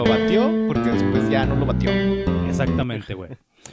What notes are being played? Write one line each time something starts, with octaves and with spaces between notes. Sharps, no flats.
A3
A#2
G2
A2
B1
G3
F2
E2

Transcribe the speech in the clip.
Lo güey. batió porque después ya no lo batió. Exactamente, güey.